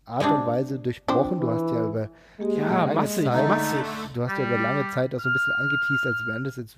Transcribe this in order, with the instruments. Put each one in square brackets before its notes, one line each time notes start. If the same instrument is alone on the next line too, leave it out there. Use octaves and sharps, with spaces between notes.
[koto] C3 G#3 C4 D4
[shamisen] F3 C4 D4
[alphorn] E3
[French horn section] G#3 [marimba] A#3 G4 G#4
[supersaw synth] D3 A3 [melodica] D#4
[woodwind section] G3
F6